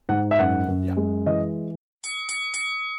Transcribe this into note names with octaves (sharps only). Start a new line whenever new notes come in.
G#2 F#5
E5
F#2 F#5
F#2
G#3
E3 D#5